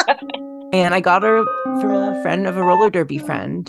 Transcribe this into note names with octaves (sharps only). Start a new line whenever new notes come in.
C#4
D#6
C5
C4
D5
A5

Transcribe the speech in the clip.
and I got her from a friend of a roller derby friend.